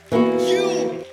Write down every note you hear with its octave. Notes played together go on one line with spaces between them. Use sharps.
E3 A#3 B3 F#4